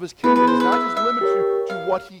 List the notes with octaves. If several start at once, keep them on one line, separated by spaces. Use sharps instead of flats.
B3 E4 G#4 B4
B4
C5
B4
E5
E5
G4 A#4 C#5
F5